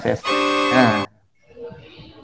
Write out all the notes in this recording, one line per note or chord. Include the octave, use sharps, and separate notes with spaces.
D4 G4 C5 C#6 D#6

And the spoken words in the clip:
saya nah